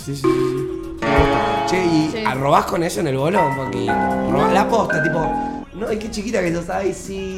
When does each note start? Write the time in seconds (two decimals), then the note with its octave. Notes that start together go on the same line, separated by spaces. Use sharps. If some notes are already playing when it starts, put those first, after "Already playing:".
0.24 E4 F#4
1.02 A2 C#3
3.36 A#5 E6 B6
3.66 G2
3.88 C2 F5 G#5 F#6
4.89 E1 D#5 F#6 G6
5.24 G#5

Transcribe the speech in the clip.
Sí, sí, sí, sí. Posta. Wow. Che, ¿y Sí. robás con eso en el bolo? Un poquito. Roba- La posta, tipo, no, ay, qué chiquita que sos, ay, sí.